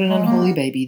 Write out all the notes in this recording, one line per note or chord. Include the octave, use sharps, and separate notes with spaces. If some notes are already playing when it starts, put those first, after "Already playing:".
Already playing: F3
G#3
A#3
G3
F#3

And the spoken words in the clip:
an unholy baby.